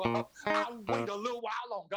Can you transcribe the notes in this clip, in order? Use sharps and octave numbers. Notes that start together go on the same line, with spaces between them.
A#2
G#3 D#4
A#2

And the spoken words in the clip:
Uh, I wait a little while longer.